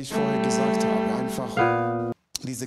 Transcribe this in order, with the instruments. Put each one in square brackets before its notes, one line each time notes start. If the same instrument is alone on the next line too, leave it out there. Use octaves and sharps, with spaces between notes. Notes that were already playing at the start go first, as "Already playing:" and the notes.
[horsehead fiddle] G3 A3
[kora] A#2 B3 F5